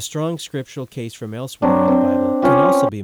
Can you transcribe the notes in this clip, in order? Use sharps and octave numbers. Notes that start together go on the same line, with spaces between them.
F#3 C4 D4
C4
C#4 F4 G4